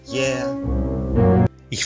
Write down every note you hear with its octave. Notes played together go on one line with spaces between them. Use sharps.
C#4
C2
F#1 G2 A#2 F#3 G3 A#3